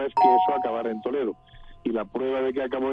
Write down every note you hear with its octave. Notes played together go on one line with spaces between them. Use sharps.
F#5 A#5